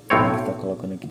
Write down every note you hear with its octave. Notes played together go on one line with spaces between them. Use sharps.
B1 A2 C4 C#5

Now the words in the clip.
né, ele está colocando aqui,